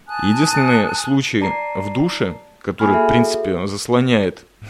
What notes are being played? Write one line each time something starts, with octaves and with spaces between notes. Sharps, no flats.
G#5 A5 D#6 F#6
D5 A5 A#5 C7
A#3 E4 G#5 B5 F6
F#4 G#4 A4 E5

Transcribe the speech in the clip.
Единственный случай в душе, который, в принципе, заслоняет